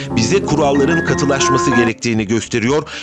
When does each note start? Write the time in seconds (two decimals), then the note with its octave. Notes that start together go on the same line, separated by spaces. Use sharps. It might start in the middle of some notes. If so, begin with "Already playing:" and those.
Already playing: C#3
0.10 F2
0.42 G#3
0.75 F2 A#6
0.91 G#6
1.08 F3 A#6
1.40 F4 F#6
1.71 B3 G#6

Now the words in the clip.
bize kuralların katılaşması gerektiğini gösteriyor.